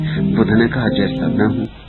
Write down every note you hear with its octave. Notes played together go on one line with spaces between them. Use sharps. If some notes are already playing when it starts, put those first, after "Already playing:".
Already playing: D#3
C2
D#3
C3 C4
C3 A#3